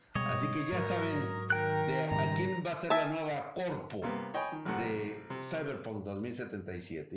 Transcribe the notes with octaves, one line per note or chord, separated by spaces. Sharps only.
B2 G3 G#3 C#5 D#5
G#2 F#3 A#4
D#3 A#4 G5 F#6
G#2 C#3 G3 A#5
E5 G#5 A5
G2 C3 A#3 B3
C#5 D#5 G5 G#5 B5
D#3
A1 F#2 C3 A3 F#5
C3